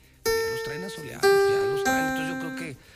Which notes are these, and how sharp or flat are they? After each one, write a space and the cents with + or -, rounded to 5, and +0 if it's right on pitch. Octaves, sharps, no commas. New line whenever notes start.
A4 +40
G4 +15
C4 +5